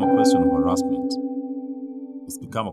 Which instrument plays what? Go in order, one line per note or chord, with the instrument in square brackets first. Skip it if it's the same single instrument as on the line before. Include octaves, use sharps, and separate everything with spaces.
[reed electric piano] C4 C#4 B4 G5